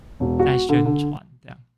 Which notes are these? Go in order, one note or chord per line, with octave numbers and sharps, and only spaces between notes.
E1
F#4
D3
D3